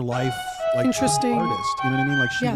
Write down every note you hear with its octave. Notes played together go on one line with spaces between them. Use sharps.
F#5
E5
G#4
C#6
G5
G6